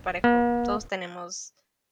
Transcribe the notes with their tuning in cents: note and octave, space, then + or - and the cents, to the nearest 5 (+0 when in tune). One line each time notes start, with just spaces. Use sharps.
A#3 +45